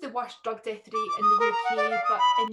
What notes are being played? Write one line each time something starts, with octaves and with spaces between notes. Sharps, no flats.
D6
D6
D#6
A#4
A#5
F#5
D5
F5
D#6
B5
B5